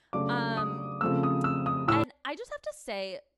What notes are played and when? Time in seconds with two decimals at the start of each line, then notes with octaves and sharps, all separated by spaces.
0.13 C#3 F#3 A3 D4 D6
0.57 D#6
1.01 C#3 F3 A3 C4 E6
1.23 D#6
1.44 E6
1.66 D#6
1.88 A2 E6